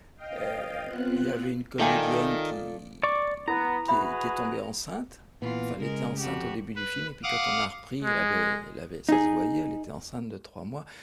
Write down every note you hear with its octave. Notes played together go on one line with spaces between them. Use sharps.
D#5 F5 G5
B3 C4 F4 F#6
D#3 F4 A4 D5 E5 G5 G#5
D5 C#6 D6
B3 E4 A#5
F#4 G#4 B4 E5 B5
A#2 E3 B3 F4
C#3 G#3 A#4
F2 F#4 G4
B4
F5 F#5 D6 D#6 F6
G#3
D#4 G#4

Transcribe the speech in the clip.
Euh, il y avait une comédienne qui, qui, est, tombée enceinte. Enfin, elle était enceinte au début du film, et puis quand on a repris, elle avait, elle avait, ça se voyait, elle était enceinte de trois mois.